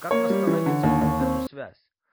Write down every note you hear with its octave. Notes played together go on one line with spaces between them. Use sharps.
A#3 C#5
G3
E3
D3
D#2
D#2
C4